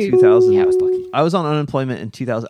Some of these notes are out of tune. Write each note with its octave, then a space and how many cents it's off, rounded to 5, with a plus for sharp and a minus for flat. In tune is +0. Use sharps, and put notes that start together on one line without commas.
F#4 -5